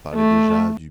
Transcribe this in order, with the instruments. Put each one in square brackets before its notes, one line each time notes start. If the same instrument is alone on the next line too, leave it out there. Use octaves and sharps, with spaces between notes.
[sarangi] A3